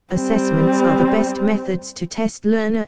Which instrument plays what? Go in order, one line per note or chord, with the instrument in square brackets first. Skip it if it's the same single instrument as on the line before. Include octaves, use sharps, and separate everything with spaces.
[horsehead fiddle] G3 C4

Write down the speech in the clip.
assessments are the best methods to test learner